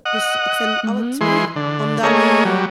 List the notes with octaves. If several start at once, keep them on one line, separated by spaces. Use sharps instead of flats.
D#5 F#5
E3 G#3 C6
D3
A3 A#3 G#4 C#5 D#5
F#3 G3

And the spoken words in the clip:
Dus ik vind alle Mhm. twee, omdat